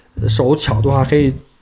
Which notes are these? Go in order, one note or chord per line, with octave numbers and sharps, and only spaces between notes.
A2
A2
A2
A#2
B2